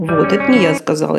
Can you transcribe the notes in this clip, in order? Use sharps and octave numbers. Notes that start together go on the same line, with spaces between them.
G3
C#4
C#4
E3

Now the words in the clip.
Вот, это не я сказала.